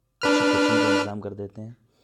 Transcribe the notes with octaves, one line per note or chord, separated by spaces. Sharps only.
D4 B4 F6